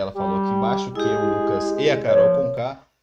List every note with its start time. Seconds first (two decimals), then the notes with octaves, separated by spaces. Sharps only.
0.16 G3 G4
0.95 G#3 E4 G4 G#4
2.08 F3 A#3 C#5